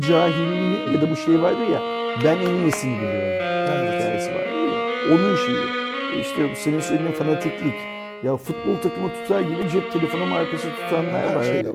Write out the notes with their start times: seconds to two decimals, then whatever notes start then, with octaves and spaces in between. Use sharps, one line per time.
0.02 C#4
0.44 D#4
0.86 D#4
1.28 A#3
2.56 G#3
2.97 F#3
3.40 F3
3.82 F3
4.25 F#3
4.45 A#3
4.67 A#3
4.88 B3
5.93 C#4
6.35 G#3
6.71 D#3
6.78 F3
6.99 D#3
7.19 F3
7.40 G#3
7.61 G#3
8.46 A#3
10.15 C#4
10.36 B3
10.57 A#3
10.78 F3
11.00 F#3
11.41 F#3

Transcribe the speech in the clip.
cahilliğin ya da bu şey vardır ya ben en iyisini bilirim Evet. hikayesi vardır ya. Onun şeyi. İşte senin söylediğin fanatiklik. Ya futbol takımı tutar gibi cep telefonu markası tutanlar Her var. şeyde